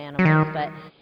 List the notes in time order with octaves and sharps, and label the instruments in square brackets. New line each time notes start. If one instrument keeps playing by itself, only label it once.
[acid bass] F#3
D#3